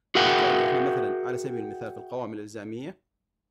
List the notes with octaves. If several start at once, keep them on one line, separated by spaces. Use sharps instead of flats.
F#4 G#4 A#4 E5 F#5 G5